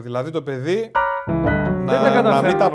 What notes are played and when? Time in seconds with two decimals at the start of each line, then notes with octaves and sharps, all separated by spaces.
0.95 C#5 A#5 B5 D6 F6 F#6
1.27 C#2 E3
1.44 G1 D2 G2 D#5 F#6 B6
1.66 F#3
2.01 G#3 A#3 C4
2.45 F4 G4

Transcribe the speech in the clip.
Δηλαδή το παιδί να, δεν τα να καταφέρνουν μην τα όλοι.